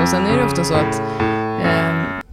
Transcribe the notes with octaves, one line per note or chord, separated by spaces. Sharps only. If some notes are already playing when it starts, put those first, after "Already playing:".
Already playing: F2
C#3
A2
A2
F#2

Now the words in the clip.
Och sen är det ofta så att ehm,